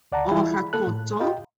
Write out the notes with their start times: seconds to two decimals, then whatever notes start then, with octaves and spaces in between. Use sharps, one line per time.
0.12 D2 D5 F#5 A5 A#5
0.31 E3 G3 E4 F4 G#4
0.54 B5
0.73 A#3 A4 F#6
0.87 A2
1.20 F4 G4 D#5 G5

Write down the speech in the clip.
en racontant